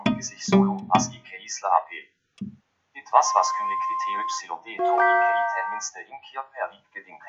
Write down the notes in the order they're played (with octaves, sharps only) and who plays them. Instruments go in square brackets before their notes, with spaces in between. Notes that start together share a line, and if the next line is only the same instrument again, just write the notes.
[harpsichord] D#4
G3
D#4
[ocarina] C6
[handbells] F#4 [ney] F5
[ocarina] A#5 [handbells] D6 G6 B6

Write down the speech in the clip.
müge sich solo as IKI AP. Dit was was kündig die TYD to IKI ten minste in Kier per Wied gedingt